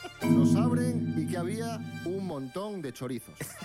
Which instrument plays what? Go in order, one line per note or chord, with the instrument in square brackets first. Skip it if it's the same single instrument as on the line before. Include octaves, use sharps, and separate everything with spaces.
[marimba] G#2 D#3 E3 A#3 B3 E4